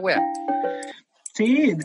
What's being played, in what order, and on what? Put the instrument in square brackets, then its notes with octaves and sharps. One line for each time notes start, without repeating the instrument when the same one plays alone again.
[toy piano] D4 E4 F5 G5
D4 C#5 G5
B4 C#5